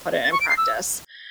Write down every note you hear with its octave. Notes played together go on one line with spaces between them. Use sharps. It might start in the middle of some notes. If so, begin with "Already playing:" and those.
A6
C#6
D7
C7
E6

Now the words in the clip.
put it in practice.